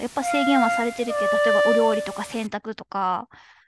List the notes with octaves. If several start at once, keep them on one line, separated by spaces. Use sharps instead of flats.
F5
D5